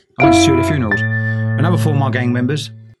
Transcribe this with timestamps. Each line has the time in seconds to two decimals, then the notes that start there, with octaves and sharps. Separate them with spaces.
0.20 F#2 E4 F5 D7
0.91 A2 A6